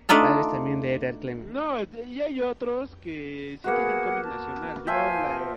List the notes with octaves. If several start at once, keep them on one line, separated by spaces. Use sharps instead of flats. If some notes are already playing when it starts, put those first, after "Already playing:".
A3 D4 D#4 F4 A4
A#3 B3 F#4 G#4 F#5
A5
F3 E5 F5 G5 G#5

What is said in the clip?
Tal vez también de Edgar Clement. No, y hay otros que sí tienen cómic nacional. Yo la,